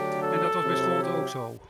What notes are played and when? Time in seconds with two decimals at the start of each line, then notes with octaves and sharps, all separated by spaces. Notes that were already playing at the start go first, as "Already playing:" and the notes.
Already playing: D3 F#3 A3 D4 G4
0.22 A4
0.62 C3 F#3 C4 E4
1.03 G4